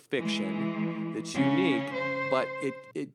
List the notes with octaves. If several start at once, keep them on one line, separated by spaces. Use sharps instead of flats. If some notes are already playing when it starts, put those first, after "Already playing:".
E3 G#3
C#3 C#4
C5